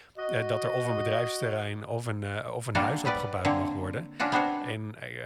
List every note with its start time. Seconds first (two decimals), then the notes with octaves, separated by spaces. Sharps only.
0.18 F#4 D#5
2.75 G3 A#3 D4 F4 F#4 A4
3.05 G3 B3 B4 D5
3.45 D3 A#3 C4 C#5
4.20 C#4 D4 F4 F#4
4.32 B3 C4 D4 F#4 C5 C#5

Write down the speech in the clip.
uh, dat er of een bedrijfsterrein of een, uh, of een huis opgebouwd mag worden. En